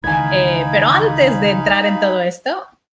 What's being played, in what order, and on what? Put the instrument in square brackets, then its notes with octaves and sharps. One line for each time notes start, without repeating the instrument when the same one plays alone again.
[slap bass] C#2 D#3 E3 [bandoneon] D#4 B5 [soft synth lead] F5 [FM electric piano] G#5 G#6